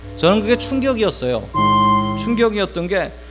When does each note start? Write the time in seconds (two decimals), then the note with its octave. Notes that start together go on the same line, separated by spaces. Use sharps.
0.02 G2
1.54 A2 D#3 G#3 C6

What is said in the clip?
저는 그게 충격이었어요. 충격이었던 게